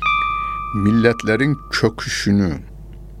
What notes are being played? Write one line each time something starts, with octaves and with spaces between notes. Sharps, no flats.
D6 D#6